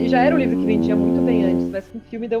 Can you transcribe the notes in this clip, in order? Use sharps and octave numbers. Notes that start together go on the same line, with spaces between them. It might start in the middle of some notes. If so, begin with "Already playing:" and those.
Already playing: F2
F#2
F2
E2
F2